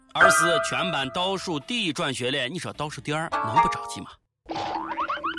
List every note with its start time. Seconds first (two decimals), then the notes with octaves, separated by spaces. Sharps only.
0.21 E5 D6 D#6 F6 G6
3.32 A3 C#4 D4 E4
3.56 A#3 G#4 D5 A#5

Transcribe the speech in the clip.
二是全班倒数第一转学了，你说倒数第二能不着急吗？